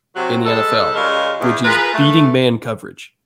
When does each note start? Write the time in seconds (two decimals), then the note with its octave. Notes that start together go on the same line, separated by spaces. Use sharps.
0.16 C3 F#3
0.46 G3 G#3 A4
0.96 C#3 G3 G#3 F4 A#4
1.40 E2
1.65 F4 G#4 A#4 B4
1.93 A3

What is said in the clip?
in the NFL, which is beating man coverage.